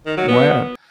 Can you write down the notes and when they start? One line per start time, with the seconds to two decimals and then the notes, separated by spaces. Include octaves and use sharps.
0.06 D#3
0.17 F#3
0.28 B3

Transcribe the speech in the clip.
não é